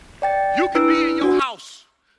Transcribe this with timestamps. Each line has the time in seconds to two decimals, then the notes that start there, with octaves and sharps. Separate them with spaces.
0.22 D5 G5 A6
0.75 D4 E4 B4 E6 D7
1.22 D4 F#4